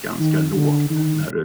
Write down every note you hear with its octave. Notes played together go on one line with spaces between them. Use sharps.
D#3
D3
D#3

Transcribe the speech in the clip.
ganska lågt när du